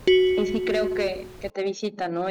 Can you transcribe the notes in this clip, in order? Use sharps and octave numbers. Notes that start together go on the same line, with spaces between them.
F#4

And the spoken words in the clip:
y sí creo que, te visitan, ¿no?